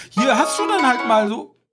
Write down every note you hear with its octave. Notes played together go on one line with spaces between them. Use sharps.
A4 D#5
C#4
E4
E4 F#5
C#4